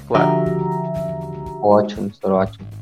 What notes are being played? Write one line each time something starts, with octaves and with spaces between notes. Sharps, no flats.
D3 F3 F#4 G4 E5 A#5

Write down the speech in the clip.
claro. Ótimo, senhor, ótimo.